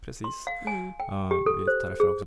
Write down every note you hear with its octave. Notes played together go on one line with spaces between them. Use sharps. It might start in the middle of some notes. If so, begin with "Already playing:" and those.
C6
F5
G#5
G5
G4
A4
C5
G#4